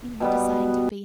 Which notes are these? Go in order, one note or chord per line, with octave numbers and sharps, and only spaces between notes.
B2 G3 B3